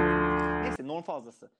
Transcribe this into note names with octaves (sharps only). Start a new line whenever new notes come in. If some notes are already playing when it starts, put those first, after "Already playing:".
Already playing: D2 D3 F3